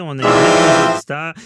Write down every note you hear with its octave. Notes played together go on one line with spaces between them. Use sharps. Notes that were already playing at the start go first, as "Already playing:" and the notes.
E3 F3 G#3 C4 D#4 D5 E5